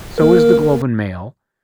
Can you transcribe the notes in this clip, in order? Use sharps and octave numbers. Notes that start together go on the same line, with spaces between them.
A#3 A#4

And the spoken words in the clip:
So is the Globe and Mail